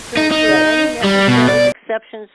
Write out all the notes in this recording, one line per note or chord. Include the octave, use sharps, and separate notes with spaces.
D#4
D#4
G3
B2
D5